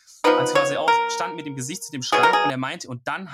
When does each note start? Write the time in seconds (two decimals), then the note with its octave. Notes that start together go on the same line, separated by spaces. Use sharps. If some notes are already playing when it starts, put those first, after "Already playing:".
0.24 F3 B3 D#4 B4
0.55 C#5
0.88 A#4
2.12 B2 F#3 B3 G#4
2.23 A#4
2.33 G#4